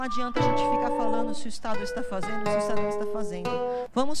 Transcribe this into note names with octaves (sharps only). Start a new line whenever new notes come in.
D6
B2 D4 E4 B4 C#5 A5
B4
G#4
G#3
G#3
B3